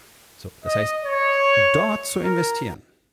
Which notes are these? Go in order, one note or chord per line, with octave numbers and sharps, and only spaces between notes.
D#5
C#5
A#4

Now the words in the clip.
So, das heißt, dort zu investieren,